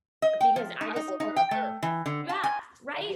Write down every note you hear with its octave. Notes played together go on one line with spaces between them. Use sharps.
D#5
G5
F3
D#4
D#4
D#4
G5
A3
E3
D3
A5
G#5